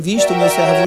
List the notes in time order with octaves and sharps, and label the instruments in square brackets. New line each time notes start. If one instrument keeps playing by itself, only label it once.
[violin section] F#4 A#4 E5 G5 [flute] D5
[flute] D5
C#5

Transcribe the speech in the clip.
visto o meu servo